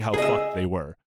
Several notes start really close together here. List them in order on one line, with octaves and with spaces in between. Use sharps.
G#4 D#5 E5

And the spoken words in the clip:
how fucked they were.